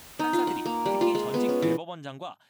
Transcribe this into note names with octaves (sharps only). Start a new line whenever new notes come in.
D#4
F4
F#5
A#3
G3
F4
G#3
B3
C#4
E3